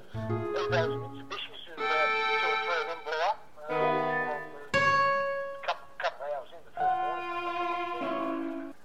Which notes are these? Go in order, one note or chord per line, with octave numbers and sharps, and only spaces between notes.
A2 A3
F4 G#4
A#2
C#4
A4 G5
D#3 B3
G4 E5 F5
A6
C#5
F4 F5 F#5
C#4 E4 C#5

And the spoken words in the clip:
Evos and Mitsubishis, and about two or three of them blew up um, on the couple, couple of hours in the first morning, I think it was, yeah.